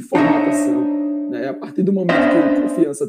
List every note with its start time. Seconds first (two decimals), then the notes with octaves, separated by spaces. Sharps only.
0.15 D4 D#4 C5 C#5 D#5 E5
2.09 B3 C#4 D4 C5 D#5 E5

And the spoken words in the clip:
formatação. Né? A partir do momento que o Confiança